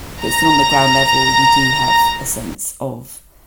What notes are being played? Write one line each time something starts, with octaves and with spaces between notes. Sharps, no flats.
A#5 A#6